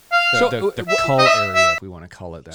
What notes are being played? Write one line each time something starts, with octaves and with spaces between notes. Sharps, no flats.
F5
E5
D#5
E5
E5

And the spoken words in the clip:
the, so the, the, the cull area, if we want to call it that.